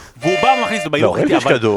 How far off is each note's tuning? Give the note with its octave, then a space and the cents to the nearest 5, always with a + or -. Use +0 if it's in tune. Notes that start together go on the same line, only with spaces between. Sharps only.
D5 +35 F5 +0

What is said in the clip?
והוא בא ומכניס לו בהילוך לא, איטי, אבל-.